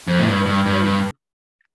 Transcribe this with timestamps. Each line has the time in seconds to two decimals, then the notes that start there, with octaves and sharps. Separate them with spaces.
0.07 F2
0.19 A2
0.27 G2
0.46 G2
0.66 G2
0.85 G2